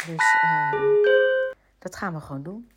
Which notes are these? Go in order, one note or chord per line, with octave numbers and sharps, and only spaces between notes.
A5 B5 F#6 A#6 B6
G#4
C5 G6